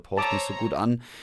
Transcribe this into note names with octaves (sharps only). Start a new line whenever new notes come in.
C5 C#5 A5 A#5 D6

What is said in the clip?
Post nicht so gut an?